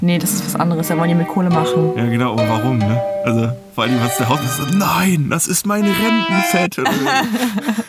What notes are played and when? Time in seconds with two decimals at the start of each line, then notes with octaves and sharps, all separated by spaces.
0.10 D3 D#3 G3 G#3 A#3
0.76 D#4 G4
1.51 B3 F#4
2.38 D#4 D#5
2.81 G3
3.82 G4 D5 D#5 F#5 G5
4.32 D3 D#6 G6
5.81 E4
6.30 F4 G5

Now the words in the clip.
Nee, das ist was anderes. Da wollen die mit Kohle machen. Ja, genau, aber warum, ne? Also, vor allem, was der Hausmeister sagt, nein, das ist mein Rentenfett.